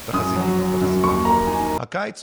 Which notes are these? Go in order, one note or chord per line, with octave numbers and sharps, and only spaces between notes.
F#2 D#6
F#3
F#3
F#2
D#2 C#6
A#3 A#5
D#4 G#5